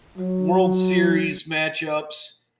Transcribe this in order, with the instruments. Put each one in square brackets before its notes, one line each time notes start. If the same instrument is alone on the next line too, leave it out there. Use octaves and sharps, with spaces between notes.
[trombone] F#3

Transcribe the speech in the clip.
World Series matchups